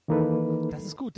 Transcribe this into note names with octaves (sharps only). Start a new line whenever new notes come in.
D#3 E3 A#3 D#4 A4 B4